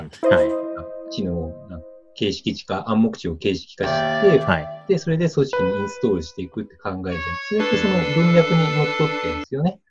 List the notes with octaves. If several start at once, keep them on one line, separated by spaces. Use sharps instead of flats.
E4 C5 D#5
D#2 D5 E5 G5
B4
C#5
D4 A4 B4 C7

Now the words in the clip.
うんうんはい。知能形式値化、暗黙知を形式化して、はい。で、それで組織にインストールしていくって考えじゃん。それってその文脈にのっとってるんですよね。